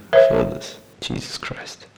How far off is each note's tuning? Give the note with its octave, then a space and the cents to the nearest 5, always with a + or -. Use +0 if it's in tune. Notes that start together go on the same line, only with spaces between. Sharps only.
A#4 +45 C#5 -35 E5 +0